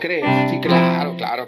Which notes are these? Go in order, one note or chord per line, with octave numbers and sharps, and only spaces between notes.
C3 G3 D4
F3 C4 E4